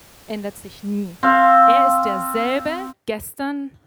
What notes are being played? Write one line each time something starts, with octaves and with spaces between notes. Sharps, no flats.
C4 F5